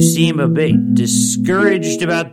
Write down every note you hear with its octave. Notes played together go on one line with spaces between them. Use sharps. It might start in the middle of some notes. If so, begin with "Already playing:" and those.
Already playing: E3 A#3 E4 B4
A#2 G#3 B3
A#3 E4 G#4 D#5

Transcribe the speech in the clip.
seem a bit discouraged about